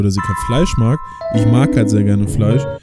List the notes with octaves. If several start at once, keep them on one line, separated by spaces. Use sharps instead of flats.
B5 C6 E6 A6
E5
C4 D4 D#4 B4
F2 A2 C#3
A#4 C#5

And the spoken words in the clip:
oder sie kein Fleisch mag. Ich mag halt sehr gerne Fleisch,